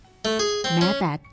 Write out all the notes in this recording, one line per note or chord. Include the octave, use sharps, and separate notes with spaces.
A3
G#4
C4
C#4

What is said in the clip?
แม้แต่